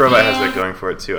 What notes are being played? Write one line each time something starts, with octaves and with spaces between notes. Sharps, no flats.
C4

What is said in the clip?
Robot has that going for it too.